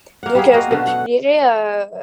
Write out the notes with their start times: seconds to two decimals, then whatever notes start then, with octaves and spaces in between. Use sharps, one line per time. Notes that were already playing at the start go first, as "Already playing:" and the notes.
0.23 A#3 F#5
0.35 G3 A#3 G#4
0.54 A#3 F#4 D#5
0.71 B2 D3
0.87 F#5